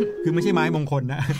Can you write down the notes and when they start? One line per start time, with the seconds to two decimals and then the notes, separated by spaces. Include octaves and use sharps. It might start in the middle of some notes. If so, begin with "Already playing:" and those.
Already playing: G#4
0.17 F4
0.41 B3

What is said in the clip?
คือไม่ใช่ไม้มงคลนะ